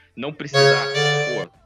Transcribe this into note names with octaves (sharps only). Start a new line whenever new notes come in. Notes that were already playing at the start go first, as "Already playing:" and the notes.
C#3 C#5
D3 D5